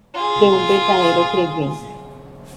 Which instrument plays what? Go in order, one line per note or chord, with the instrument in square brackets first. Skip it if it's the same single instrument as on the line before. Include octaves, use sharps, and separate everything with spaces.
[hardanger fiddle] F4 G#4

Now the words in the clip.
de un verdadero creyente.